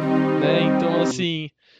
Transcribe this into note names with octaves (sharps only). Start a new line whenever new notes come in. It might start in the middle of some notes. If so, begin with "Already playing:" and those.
Already playing: D#3 G3 C4 D#4
D#4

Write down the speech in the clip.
né? Então, assim,